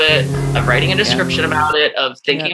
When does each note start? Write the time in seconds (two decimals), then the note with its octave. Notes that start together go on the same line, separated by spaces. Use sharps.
0.08 F2 C#3
0.18 C3
0.29 F1 C#3
0.58 F1
0.83 F2 C3
1.08 C3 F3
1.32 F2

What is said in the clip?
it, of writing a description about it, of thinking Yeah.